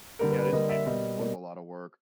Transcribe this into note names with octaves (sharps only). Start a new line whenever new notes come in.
D3 G3 A#3 A#4
B4
B4
D3 G3 A#3 D#5
E5
B2 G3 A#3 D#5
B2 G3 A#3